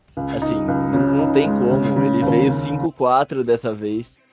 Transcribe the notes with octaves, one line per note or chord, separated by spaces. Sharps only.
C#2
D#4
C#2
C#3
D#4
G#3
C#3
C#3
D#2
C#3